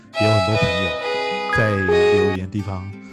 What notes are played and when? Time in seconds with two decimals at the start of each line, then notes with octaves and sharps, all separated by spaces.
0.15 E5 G#5
0.54 B4 D#5
0.99 G#4 B4
1.49 D#6 G#6
1.89 F#4 G#4 D#5 G#5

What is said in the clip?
也有很多朋友在留言地方